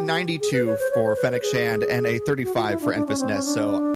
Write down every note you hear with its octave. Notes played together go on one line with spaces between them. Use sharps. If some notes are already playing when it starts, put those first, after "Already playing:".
Already playing: G4
G#4
B4
C#5
C5
C#5
C5
B4
B4
G#4
F#4
F4
E4
D4
D4
C#4
C4
C#4
D4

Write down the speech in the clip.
92 for Fennec Shand and a 35 for Enfys Nest. So